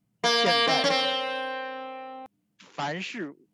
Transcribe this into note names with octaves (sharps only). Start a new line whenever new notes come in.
A#3
A#3
C4
C#4
C4